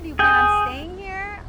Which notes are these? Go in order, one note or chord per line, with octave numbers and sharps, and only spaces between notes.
G#4 G5